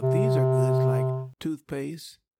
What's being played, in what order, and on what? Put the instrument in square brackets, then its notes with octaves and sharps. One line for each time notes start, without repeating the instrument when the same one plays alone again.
[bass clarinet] C3